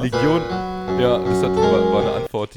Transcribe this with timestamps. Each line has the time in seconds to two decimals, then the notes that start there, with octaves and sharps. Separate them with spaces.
0.13 A#2 B4
0.50 F#3
0.88 F#2
1.25 F#2
1.57 A4
1.62 G#3 A#4
2.00 C3